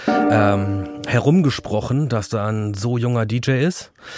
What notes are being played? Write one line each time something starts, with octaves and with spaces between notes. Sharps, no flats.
D4 A#4 D5 F#5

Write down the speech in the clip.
ähm, herumgesprochen, dass da ein so junger DJ ist.